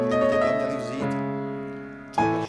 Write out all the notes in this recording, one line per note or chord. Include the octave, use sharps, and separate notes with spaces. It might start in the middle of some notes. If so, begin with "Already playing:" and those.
Already playing: B2 A3 C#5
D#5
C#5
D#5
E5
C#3 G#3
A2 E3 A3 G#5